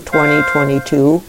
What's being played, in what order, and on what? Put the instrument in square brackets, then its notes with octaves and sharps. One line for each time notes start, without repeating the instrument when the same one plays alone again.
[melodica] C5 F5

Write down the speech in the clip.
2022